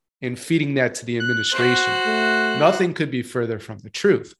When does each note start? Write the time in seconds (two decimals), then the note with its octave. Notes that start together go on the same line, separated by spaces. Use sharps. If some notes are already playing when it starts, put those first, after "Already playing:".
1.20 F#6
1.52 F#4 C5
2.06 A3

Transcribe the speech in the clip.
and feeding that to the administration. Nothing could be further from the truth.